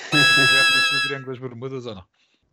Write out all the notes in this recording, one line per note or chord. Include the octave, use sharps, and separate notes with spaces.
E6 G#6